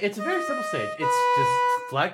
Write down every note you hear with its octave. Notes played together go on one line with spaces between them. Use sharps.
D#5
B4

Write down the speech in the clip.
it's a very simple stage. It's just flat